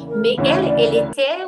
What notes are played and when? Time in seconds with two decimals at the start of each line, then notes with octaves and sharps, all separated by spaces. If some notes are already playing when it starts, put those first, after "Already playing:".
Already playing: E2 C#3 E3 A#3
0.08 A#4
0.38 D2 C#3 E3 C#5
0.67 D5
0.94 D5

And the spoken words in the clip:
Mais elle, elle était,